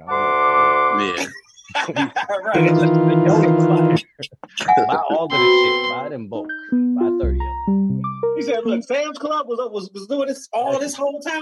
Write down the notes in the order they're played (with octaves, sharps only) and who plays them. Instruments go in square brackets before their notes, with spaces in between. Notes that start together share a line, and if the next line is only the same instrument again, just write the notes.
[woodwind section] D2 F#5 A5 C6 D6
[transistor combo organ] D#3 E3 F4
[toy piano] E5 F#5 G#5
[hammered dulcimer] B2 C4 [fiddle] C6
[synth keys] D#4
G6
B3
F4
C2
A#5
G3
C3
D6
A#4
A#3